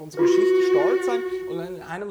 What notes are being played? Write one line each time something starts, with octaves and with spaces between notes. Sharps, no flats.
F4 F#4 B4